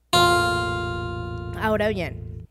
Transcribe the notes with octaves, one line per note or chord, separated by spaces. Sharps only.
E1 A1 A#2 F4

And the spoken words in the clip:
Ahora bien,